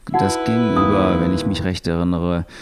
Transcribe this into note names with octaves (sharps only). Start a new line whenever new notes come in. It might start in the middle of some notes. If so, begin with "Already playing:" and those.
D#4 E4 F#4 B4 F#5
D#2 G3 A#3 D#6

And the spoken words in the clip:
Das ging über, wenn ich mich recht erinnere,